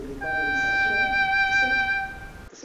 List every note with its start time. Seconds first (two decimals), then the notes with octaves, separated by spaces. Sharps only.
0.22 G5